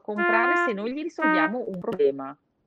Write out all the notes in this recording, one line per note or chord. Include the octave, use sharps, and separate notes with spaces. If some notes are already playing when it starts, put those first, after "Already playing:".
F4
D#4